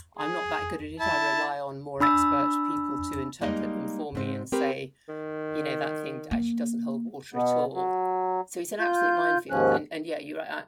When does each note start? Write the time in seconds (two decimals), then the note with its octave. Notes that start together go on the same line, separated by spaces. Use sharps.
0.17 G#4
1.00 E4 A5
2.00 D4 B5 E6 A6
3.41 G3 G#3 A#3 D#4 D#5
4.15 G#2 C4
4.52 C4 G4 A#4 B4
5.09 D#3
6.31 A#3
7.34 B2 B3
7.74 F#3
8.80 F4 G6
9.50 D#2 G#2 F3 C#4 F#6